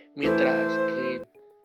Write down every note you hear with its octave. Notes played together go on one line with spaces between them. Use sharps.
E3 A3 E4 C5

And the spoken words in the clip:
mientras que